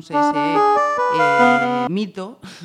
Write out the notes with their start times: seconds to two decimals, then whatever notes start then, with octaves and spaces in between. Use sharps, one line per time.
0.13 D4
0.35 D4
0.55 G#4
0.76 D5
0.98 B4
1.19 F5
1.39 B3
1.60 B3